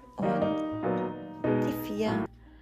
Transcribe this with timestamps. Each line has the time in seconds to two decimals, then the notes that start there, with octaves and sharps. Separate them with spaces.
0.23 D#3 G3 A#3 D#4
0.42 D#4
0.83 A#2 F#3 B3
1.44 B2 G#3 B3 D#4
2.05 A2 F#3 A#3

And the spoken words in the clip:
und die vier